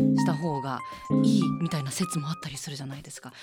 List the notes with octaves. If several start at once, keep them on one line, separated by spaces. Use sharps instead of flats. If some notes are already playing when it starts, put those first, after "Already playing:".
Already playing: D3 G#3 C4
A#5
C6
D3 G#3 C4
D6
D#6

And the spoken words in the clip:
した方がいいみたいな説もあったりするじゃないですか。